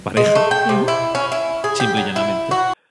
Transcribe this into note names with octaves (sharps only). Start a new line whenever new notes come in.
G#3
A3
G5
C3
E4
C#4
E4
G#4
G4
F#3
E4
F#4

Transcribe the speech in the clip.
pareja, simple y llanamente.